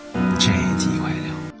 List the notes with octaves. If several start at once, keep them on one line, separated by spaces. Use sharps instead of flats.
F#2 B3 B4
F#2
F#2
D#3